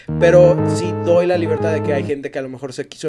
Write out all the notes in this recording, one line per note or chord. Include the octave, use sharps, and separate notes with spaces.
D#2
A4
D#3
A4
G#2 A4
G#2
F3
G#2
A4
G#2 G#4
A4
F3